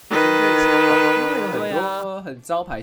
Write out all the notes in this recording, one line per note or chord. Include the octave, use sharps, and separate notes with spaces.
D#3 B4